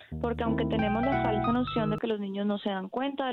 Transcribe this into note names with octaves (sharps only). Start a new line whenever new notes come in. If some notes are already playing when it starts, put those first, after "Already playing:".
D#2
D#3 A3 C4 E4
B1 G5
E5
B2 A3 E4 F#5
G1 D#6
E6
D#3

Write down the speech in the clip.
porque aunque tenemos la falsa noción de que los niños no se dan cuenta de